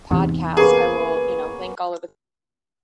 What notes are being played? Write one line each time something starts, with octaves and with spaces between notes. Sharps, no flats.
E2 G#2 C3
A#3 B3 C#4 G#4